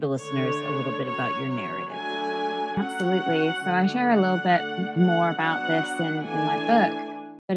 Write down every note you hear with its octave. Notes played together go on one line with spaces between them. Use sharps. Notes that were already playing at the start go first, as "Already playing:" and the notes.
D3 A3 D4 C#5
F#3 C#4 C#5
C#5
F#3 A3 D4 G#5
F#3 C#4 F#5
D3 F#3 A3 D4
F#5
D3 A3 D4
F#5
F#3 B3 D4 F#5
E3 A3 D4 G#5